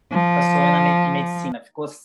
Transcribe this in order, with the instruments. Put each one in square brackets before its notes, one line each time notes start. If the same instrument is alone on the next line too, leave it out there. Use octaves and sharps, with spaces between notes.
[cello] F3